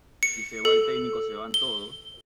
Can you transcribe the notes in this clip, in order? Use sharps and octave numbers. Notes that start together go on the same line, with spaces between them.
C#7
A4
G7